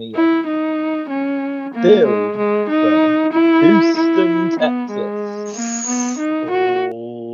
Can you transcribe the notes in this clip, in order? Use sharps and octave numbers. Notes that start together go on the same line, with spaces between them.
E4
D#4
C#4
A#3
G#3
G#3
D#4
E4
E4
B3
G#3
A#3
B3
D#4
F#4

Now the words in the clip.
here. Billed from Houston, Texas. Oh,